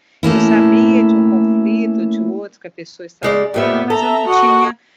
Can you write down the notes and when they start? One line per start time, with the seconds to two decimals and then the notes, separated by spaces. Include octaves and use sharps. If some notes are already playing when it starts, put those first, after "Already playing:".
0.23 A3 A#3 C#4 E4
3.23 C#3 G#3 D5
3.54 F2 A#2 B3 G4 E5
3.90 A4 E5 A#5
4.27 F#4 D#5 F#5